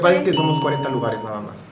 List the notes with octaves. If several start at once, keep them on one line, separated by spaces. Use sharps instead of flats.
C#3 A#5 F#7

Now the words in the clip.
pasa es que somos 40 lugares nada más.